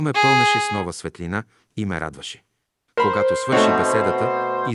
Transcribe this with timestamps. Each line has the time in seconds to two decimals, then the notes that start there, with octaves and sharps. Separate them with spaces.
0.15 G#4
2.97 A#4 C5 B5
3.52 B2 A3 C4 D#4 F#4 C#5 F#5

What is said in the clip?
ме пълнеше с нова светлина и ме радваше. Когато свърши беседата и